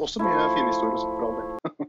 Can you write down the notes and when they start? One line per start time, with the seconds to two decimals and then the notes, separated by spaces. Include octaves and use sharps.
0.19 F3 A3 E4